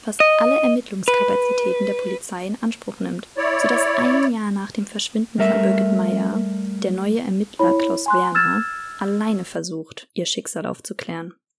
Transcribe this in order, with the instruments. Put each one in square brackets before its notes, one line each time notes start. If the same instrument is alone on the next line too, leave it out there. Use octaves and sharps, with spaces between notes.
[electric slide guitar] D#5
B4
[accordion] E4 C#5 D5
[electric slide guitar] G3 A3 A#4 E5
[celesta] E4 C#5 B5
G#5 C6 F#6
E6 F6 G#6 A6 E7